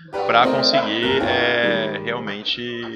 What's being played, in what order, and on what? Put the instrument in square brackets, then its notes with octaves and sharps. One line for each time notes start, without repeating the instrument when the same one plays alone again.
[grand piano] G4 B4 D5
A3 C4 A#4 C5 D5 D#5
F#1 B1 C3 A#4 F#6
C#4 E4 F4 G#4 A#4 G5
D#3 G3 G#3